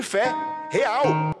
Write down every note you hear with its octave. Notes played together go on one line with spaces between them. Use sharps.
D#4
D#3